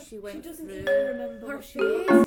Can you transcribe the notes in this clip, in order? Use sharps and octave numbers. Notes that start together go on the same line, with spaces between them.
C#5
G4 A4
A3 A#3 C#4 D4 F4 C#5